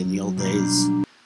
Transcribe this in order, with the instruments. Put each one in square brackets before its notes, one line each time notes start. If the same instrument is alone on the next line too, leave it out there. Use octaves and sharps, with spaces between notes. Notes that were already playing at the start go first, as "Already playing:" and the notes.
Already playing: [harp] F#3
B2 G3 A#3 D4 G4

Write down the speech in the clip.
In the old days,